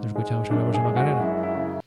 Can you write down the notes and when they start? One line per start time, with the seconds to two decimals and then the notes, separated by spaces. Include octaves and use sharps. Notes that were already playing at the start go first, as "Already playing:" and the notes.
Already playing: G#2
0.16 G#3
0.50 F#2 D4
0.74 G#4
0.85 G#3
0.96 F#4
1.20 F#2 E4
1.43 E4
1.55 C#3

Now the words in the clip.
Nos escuchamos en la próxima carrera.